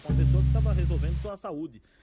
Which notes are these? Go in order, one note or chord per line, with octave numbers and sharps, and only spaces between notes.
C2 D#3